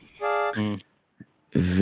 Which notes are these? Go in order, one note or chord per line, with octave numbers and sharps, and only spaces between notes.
G#4 D5 F5 A5